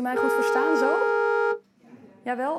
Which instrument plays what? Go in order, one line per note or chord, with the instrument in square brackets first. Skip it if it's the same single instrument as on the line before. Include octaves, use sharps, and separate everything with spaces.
[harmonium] G#4 A#4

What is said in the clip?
mij goed verstaan zo? Jawel,